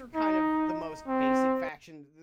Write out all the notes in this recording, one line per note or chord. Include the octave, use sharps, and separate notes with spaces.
D#4
C4